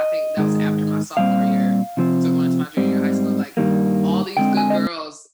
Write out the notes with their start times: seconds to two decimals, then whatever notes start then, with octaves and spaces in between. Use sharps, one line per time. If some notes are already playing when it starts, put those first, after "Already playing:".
Already playing: D#5
0.37 G#2 D#3 G#3
1.17 A#2 G3 C4 F5
1.97 C3 F3 C4
2.77 G#2 G3 C4
3.57 G2 D#3 G3 A#3
4.37 D3 G#3 C4 G5
4.57 G#5
4.70 D#5